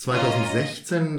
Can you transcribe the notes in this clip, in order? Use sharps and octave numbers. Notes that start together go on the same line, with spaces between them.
A#3 C#4 F4 D#5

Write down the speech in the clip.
2016